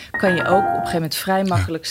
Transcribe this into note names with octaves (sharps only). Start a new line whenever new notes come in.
A#6
G#6
F6
G5
F5